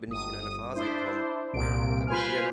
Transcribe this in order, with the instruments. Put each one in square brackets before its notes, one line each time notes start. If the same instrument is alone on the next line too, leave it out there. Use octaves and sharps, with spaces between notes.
[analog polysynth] G1 D#6
D4 E4 C5
C2 A#2 D7
F4 B4 C5 G#5 F6